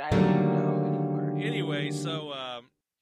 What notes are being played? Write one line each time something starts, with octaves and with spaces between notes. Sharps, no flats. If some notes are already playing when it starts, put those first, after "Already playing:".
D3 D#3 F#3 G3 A3 A#3